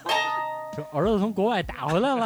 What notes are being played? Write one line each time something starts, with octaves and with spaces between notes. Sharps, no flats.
D#5 A5 A#5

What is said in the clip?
说儿子从国外打回来了。